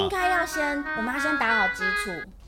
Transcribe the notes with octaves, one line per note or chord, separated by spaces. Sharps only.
D#4
F#4
D#4
C#4
B4
G#4